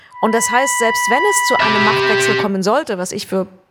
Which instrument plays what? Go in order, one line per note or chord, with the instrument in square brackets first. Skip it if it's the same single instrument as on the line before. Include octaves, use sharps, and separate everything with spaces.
[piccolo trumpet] B5
[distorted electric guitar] G4 E5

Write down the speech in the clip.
Und das heißt, selbst wenn es zu einem Machtwechsel kommen sollte, was ich für